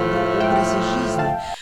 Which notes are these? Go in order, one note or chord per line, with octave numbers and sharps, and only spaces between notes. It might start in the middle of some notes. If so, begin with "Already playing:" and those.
Already playing: A2 F3 A3 F5
E5 G5
F5 A5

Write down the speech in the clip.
об образе жизни,